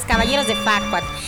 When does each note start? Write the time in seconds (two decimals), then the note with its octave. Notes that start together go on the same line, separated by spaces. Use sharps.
0.12 G#3 C#5 D6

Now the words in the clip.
caballeros de Farquaad.